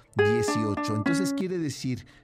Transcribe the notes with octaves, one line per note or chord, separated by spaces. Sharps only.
G#4
D4
D4
C#4